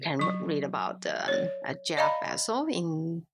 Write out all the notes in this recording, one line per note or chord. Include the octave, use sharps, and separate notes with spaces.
F#3 C#6
C#5 D5
D5 D#5 F5 A#5 B5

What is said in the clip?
can read about um, uh, Jeff Bezos in